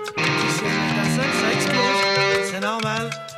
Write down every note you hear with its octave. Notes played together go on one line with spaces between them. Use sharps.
D#3 F3
D#2
G2 F3
G3 B5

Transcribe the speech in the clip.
Et puis, s'il y a une étincelle, ça explose. C'est normal.